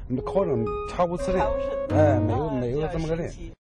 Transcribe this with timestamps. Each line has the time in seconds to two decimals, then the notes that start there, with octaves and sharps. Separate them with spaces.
0.20 G#4
0.66 D#6
1.19 C4 C#5
1.90 G2 B3 D#4